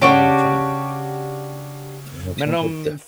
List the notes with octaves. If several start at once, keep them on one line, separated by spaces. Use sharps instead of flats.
C#3 D4 F#4 G4 C#5 D7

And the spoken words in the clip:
Donald Trump. Men de,